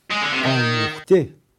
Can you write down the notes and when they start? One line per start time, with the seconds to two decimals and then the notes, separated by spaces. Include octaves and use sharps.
0.11 G#3
0.22 D3
0.33 C3
0.44 D#3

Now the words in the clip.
آموخته